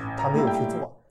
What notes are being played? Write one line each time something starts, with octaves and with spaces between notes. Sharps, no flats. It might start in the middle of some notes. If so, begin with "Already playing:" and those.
Already playing: A1
A#5
A2 G3 A#3 E4
G5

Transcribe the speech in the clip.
他没有去做。